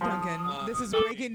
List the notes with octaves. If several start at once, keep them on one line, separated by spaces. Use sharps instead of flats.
F3 D#6
A4 D6